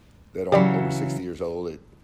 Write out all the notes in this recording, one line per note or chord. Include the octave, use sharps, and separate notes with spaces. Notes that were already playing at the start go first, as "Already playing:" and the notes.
C#3 E3 F#3 G4 D5 B5